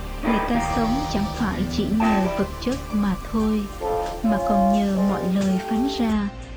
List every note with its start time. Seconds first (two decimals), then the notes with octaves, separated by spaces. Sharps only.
0.23 C#4 D#4 E4 G4 A4 B4
0.54 D#3 E3 G4 F5
1.53 E2
2.00 C4 F4 E5 G5 A5
2.24 G3 E4 G4
3.81 F2 A2 A4
4.24 C#4 F4
4.94 C3 G3 G#3
5.47 A3 G4